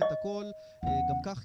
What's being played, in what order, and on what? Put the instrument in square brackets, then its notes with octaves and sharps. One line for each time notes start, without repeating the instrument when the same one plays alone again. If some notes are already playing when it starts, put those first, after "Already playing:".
[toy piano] D#5
[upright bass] E2 C#3 [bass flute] F#5